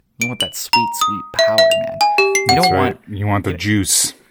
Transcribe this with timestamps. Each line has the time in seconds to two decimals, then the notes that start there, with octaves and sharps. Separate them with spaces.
0.22 D7
0.41 F#7
0.73 A#5
1.01 D#6
1.39 E5
1.58 E5
1.71 F7
2.01 G#5
2.18 G4
2.35 C7
2.49 F#5
2.63 F#5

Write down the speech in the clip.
You want that sweet, sweet power, man. You That's don't right. want you want the juice.